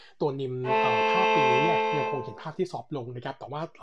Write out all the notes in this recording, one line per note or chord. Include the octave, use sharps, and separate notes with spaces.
A3 C5